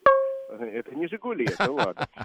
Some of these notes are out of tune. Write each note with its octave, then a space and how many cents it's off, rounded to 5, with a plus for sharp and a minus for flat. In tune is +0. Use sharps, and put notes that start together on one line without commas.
C5 +45 C#6 +0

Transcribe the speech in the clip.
Это не «Жигули», это ладно.